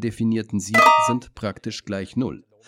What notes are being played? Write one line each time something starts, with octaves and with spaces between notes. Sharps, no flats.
D#5 E5 A#5 D6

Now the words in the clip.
definierten Sieg sind praktisch gleich null.